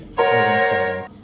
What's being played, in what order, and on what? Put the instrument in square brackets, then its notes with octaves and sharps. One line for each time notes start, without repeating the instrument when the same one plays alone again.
[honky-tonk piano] A#4 C6 [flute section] C5 D#5 F#5 [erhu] C#5